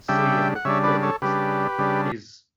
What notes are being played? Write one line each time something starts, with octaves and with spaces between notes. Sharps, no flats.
C#3 G3 D4 E5 G5
F#5
C#3 G3 D4 C#5 E5
B4 D5
A4 C#5
C#3 G3 D4 G4 B4
C#3 G3 D4